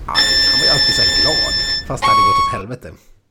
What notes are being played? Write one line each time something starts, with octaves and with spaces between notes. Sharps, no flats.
A6
C#6